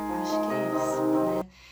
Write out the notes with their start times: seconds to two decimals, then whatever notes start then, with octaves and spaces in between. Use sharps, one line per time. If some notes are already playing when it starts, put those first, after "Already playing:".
Already playing: G#3 D#4 G#4 A#4
0.09 F3
0.29 G#3 D#4
0.50 C3 D#5
0.72 D#3 C4 D#4
0.93 C3
1.13 D#3 C4 D#4